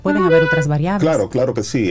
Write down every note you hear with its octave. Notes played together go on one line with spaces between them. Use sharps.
D4
F#4
B4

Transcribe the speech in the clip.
Pueden haber otras variables. Claro, claro que sí.